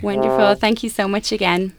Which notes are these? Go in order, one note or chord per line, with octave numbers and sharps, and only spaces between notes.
C3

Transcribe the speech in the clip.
Wonderful. Thank you so much again.